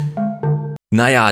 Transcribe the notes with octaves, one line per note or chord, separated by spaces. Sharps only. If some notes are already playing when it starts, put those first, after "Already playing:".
Already playing: D3
G#3
D3